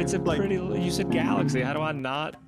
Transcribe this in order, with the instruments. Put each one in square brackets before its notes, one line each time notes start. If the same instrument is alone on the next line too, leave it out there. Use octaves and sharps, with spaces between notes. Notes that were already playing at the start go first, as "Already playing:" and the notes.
Already playing: [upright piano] D2 C#3 F3
D2
C#3 F3
[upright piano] A#2 [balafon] C4
[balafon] C#4
C4
D3 D4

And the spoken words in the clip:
it's a Like- pretty. You said galaxy. How do I not